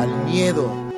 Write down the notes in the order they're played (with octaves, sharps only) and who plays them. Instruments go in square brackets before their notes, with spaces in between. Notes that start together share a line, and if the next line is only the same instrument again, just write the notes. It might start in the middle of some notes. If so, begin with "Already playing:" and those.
Already playing: [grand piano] B2 A3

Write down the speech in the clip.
al miedo,